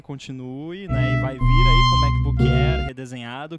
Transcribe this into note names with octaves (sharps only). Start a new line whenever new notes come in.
C2 B2 D3 E5
D1 B2 C6
C2
C#3 A#3 F#4 F5